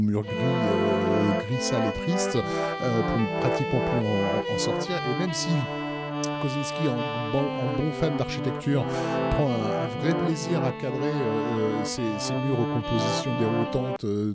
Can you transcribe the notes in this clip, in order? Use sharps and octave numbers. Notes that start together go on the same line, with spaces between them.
F3 A3 B4
B4
A3 C4 B4
G3 B3
E3 G3 G4
D3 F3
E3 G3 A4
E3 G3
E3 G3 B4
D3 F3 B4
D3 G4
D3 E4
D4
D3
D4
D3 C4
C3 B3
D3
C3 E3 B3
A3
E3 G3 B3
D3 F3
C3 E3 A3
D3
A3
B3
C3 D4
D3
C3 E3 D4
D3 F3 D4
G3 C4